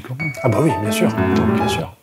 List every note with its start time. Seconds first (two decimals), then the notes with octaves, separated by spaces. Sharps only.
0.20 C#7
0.37 E5
0.52 D#4
0.69 A5
0.85 A3
1.04 A2
1.17 F#2
1.33 A2
1.48 G3
1.60 G#5